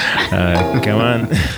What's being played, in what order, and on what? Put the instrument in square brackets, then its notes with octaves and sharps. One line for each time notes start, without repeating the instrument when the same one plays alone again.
[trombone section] A#3 D#4 E4
[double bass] E2 [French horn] C3 [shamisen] A#4 C#5 G#5